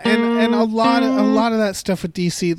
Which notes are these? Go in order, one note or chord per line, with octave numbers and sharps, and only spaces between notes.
A#3
C4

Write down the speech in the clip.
and and a lot of a lot of that stuff with DC